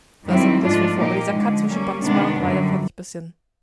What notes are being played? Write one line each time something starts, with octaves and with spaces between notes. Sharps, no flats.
F#2 D#3 G3 C4 E4
G#2 F3 A3 D4 F4
A#2 F3 A#3 D#4 G4
D3 F3 G#3
G3 A#3 C#4
C3 D#3 G#3 B3 D4
F#2 D3 G3